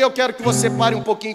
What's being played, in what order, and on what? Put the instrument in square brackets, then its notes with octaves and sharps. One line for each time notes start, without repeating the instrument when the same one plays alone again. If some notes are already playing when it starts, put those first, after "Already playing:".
[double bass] C3 G#3 [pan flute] B3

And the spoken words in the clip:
eu quero que você pare um pouquinho